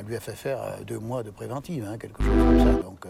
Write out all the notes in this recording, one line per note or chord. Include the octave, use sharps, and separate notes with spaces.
G#1 B3 E4 G4